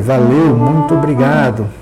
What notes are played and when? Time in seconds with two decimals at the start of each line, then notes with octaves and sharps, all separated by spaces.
0.16 A3
0.31 D3
0.45 D3
0.59 D4
0.73 D4
0.88 E4
1.17 B3
1.31 A3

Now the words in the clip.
Valeu, muito obrigado.